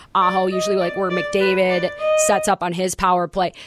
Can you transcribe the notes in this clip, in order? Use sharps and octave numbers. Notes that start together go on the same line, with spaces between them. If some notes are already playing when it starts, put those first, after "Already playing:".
D5
D#5
D5
D5
B4
D5
D#5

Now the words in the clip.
Aho, usually like where McDavid sets up on his power play.